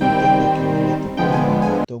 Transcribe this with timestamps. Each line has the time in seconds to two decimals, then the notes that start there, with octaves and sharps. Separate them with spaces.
0.01 D#3 G3 C4 G5
1.17 D3 F3 G#3 B3 G5
1.32 G#5
1.62 G#5